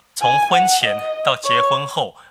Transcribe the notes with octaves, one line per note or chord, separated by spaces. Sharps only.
G#5
F#5
D#5
C#5